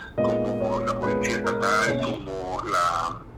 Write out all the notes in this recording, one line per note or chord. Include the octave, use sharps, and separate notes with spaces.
A#2 G#3 B3 D#5
C#5
A#2 G#3 B3 B4
A#4
B2 A#3 C#4 C#5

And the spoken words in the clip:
como la policía estatal, como la,